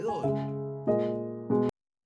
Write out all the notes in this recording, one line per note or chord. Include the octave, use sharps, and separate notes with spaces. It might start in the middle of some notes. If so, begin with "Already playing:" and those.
Already playing: G#3
G#5
C#3 G#3 E5
A#2 G#3 D#5
B2 G#3